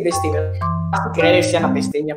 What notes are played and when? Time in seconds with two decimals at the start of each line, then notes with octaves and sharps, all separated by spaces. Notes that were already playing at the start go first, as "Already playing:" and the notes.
0.11 F#2 G5 C#6
0.33 C5
0.61 E3 C6 D6
1.19 A2 D#4 D5 G5 F#6
1.59 G3 C4